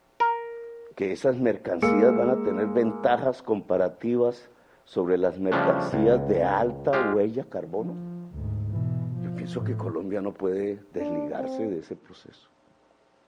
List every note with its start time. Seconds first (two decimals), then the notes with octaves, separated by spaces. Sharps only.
0.20 A#4
1.82 G#3 A#3 E6 C#7
5.52 C#3 F3 G3 A3 C#4 D4
5.93 C#2
6.93 G#3 F4 G4
7.76 F3
8.32 D2 G#2
8.69 B2 E3
9.15 F3
9.55 A2
10.99 D4
11.38 C4